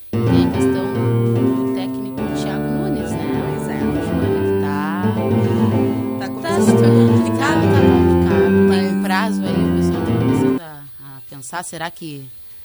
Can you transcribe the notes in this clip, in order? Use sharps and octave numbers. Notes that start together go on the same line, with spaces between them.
A#2
F2 F3
C3
A#2
C3
D2 D3
E3
D3
C3
D2 D3
D2 D3
E2 E3
F2 F3
G2 G3
A2 A3
C3 C4
A#2 A#3
A#2 A#3
A2 A3
C3 C4
G3
A3
A#2 A#3
A2 A3
E2 E3
G2 G3
F2 F3
G2 G3
E3
F2 F3
E2 E3
A#2
C3
D3
C3